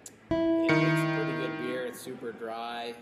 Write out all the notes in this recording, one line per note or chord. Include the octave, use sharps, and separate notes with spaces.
E4
D#3 C#7